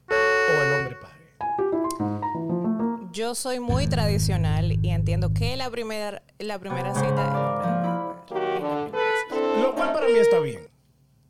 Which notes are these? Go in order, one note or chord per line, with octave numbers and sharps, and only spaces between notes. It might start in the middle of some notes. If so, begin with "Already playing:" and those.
F#4 A4 C#5
G#5
G4
E4
C6
G#2
A#5
E3
F3
A3
A#3
G#1 F2
C3 B3
G#2 C#3 C5
F5 B5
A#4 D5
F3 A#3
E4 B5
D#3 F#3 A#3 F#4 G4
D3
A4 B4
C4 D4 E4 A4
A3 C4 C#4 D#4
A#4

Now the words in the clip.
o el hombre pague? Yo soy muy tradicional y entiendo que la primera, la primera cita el hombre debe de pagar. En la primera cita. Lo cual para mí está bien.